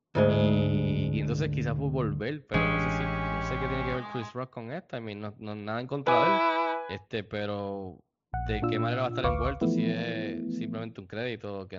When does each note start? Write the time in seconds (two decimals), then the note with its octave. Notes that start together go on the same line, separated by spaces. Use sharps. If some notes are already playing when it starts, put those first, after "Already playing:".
0.15 D2 G#2 G#3
2.54 A1 E3 G#3 C#4 D4 G4 C#6
6.07 E4 B4 G#5 D6
8.33 A#1 F#5
8.62 A#2 D4 F4 E6
9.24 A1 D2 B4 F5 C#6 D6
9.61 E3 F3 A3 B3 E4